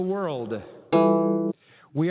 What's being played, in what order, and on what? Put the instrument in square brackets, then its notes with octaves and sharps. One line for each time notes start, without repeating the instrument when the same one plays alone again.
[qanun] E3 [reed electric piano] G3 F4 A4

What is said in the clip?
world. We